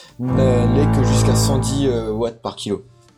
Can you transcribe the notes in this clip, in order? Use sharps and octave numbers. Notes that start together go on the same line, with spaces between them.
A1 E3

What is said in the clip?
n'allait que jusqu'à 110 euh, watts par kilo.